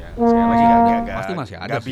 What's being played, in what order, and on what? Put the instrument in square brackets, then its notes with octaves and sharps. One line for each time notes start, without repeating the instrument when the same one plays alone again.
[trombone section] A#3